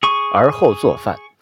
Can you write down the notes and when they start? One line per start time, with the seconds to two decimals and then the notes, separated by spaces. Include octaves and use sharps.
0.03 G#4 C#6